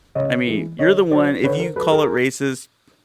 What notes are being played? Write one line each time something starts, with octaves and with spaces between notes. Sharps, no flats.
C#3 C#5 D#5
E3 G#3
D3 C#5 D#5
F#3 C5 D5
D3 B4 C#5
A#4 C5
F#3 A4 B4
G#4 A#4